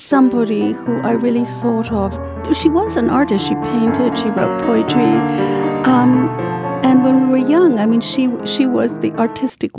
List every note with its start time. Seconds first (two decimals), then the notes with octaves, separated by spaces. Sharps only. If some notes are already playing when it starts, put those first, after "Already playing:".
0.11 G3
0.36 E3
0.61 B3
0.86 C3
1.11 G3
1.36 B2
1.62 A#3
1.87 E2
2.12 C#4
2.36 A3
2.62 E3
2.87 E3
3.11 F3
3.37 D3
3.62 A3
3.87 F#2
4.12 A#3
4.37 F#3
4.62 D#4
4.88 D3
5.13 A#3
5.38 G3
5.63 D#4
5.88 B2
6.13 A3
6.39 F3
6.63 C#4
6.88 D3
7.13 C4
7.38 G#3
7.64 E3
7.89 E3
8.14 C4
8.39 G#3
8.65 E4
8.89 D#3
9.14 A3